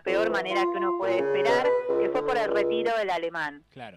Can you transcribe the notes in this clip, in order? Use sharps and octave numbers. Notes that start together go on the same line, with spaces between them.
F2
E3
F4
F4
A#2
C#3
B2
B4
C#2
D3
C#2